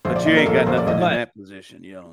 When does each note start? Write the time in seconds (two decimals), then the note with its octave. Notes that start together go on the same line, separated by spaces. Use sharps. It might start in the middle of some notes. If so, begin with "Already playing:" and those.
0.05 A#1 C5
0.16 D5
0.26 A#2 D#5
0.37 A#4
0.46 A#1 A4
0.56 A#4
0.66 A#1 C5
0.77 D5
0.86 A#1 D#5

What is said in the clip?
But you ain't got nothing but, in that position, you know.